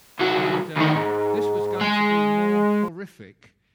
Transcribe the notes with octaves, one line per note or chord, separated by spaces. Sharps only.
C2 F#3
D2 D#3
G#2
G#3